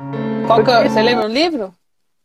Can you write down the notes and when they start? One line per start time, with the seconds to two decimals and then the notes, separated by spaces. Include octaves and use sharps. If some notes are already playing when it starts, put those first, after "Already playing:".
Already playing: C#3 A#5
0.13 A3 C4
0.44 C#3 A#5
0.76 A3 C4
0.86 A5
1.07 A#2 F#5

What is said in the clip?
Qual que, é você lembra o livro?